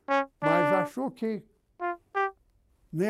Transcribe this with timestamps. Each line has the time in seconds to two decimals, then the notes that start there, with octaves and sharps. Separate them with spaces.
0.09 C#4
0.42 D4
1.81 F4
2.15 G4